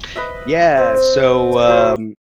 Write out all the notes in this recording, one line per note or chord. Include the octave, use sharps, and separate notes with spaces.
B4 D#5 E5
C4
F#3 C5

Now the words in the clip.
Yeah. So, um,